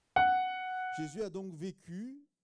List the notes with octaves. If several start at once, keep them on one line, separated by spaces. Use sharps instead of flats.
F#5